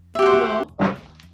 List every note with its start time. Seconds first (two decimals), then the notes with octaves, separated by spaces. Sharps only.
0.15 E5
0.19 G4
0.22 F#4
0.26 C5